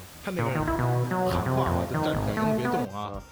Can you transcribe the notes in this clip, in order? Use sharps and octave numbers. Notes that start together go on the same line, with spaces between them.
A#2
D#3
E4
B2
F#3
F2
C3
F2
D#3
G#1
A3
B3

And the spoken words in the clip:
他那个喊话嘛，就站着想赢的别动啊。